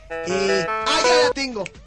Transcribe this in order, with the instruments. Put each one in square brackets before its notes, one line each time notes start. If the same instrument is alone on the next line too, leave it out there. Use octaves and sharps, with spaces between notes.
[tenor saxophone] E3
C#3
E3
A3
A3
[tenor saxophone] B3 [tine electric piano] B4